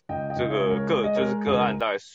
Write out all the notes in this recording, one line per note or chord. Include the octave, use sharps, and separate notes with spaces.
C#2 D#5 G5
D#5 G5
C#2
C#5 E5
G#3
A#4 C#5
G#3 C#5
D#5
G#3 A#4 C#5
C#2 G#4
A#4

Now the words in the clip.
这个个就是个案大概